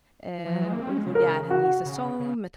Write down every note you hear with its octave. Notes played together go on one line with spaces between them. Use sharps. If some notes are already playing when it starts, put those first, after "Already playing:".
F3
F#3
G#3
A#3
C4
C#4
G#3
C#3
A#4
F#4
C#3
C#3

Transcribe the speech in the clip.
hvor de er hen i sesong,